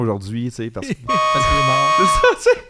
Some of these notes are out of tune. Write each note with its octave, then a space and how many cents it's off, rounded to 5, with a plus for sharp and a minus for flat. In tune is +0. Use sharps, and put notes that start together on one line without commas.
D#5 +0 C#6 +0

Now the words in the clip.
aujourd'hui, tu sais parce parce qu'il est mort c'est ça, tu sais.